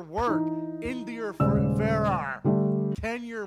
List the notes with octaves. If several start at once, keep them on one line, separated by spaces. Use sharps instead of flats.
E3 D#4
D#1 C#3 G#3 D5 E6
D3 G3 A3 D4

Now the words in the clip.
Work. India Fer- Ferrah. Kenya